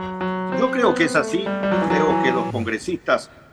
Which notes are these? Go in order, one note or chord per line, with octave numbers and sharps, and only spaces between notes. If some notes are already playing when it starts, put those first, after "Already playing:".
Already playing: F#3
F#3
C4
B3
A3
G3
G3
F#3
E3
F#3
E3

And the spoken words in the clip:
Yo creo que es así. Yo creo que los congresistas